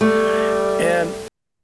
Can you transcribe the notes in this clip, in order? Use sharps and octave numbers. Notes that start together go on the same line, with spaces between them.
G3 A3